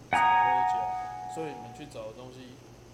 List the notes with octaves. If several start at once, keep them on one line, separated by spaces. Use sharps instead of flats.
F#5 G#5 A#5 D#6